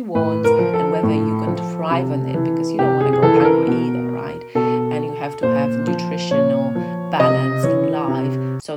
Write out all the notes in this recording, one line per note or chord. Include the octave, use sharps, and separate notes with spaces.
A2 B4
A#4
F3
A4
A2
F3
C3
E3
C3 G4
G#4
G#4
E3 A4
A4
A#4
B2
B2 A4
A#2 C5
F3
A#2 C#5
F3
C3 D#5
E3 C#5
C3